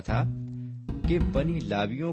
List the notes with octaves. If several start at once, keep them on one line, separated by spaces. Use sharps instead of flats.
B2
C#3
E3
F#3
E3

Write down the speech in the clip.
تھا کہ بنی لاویوں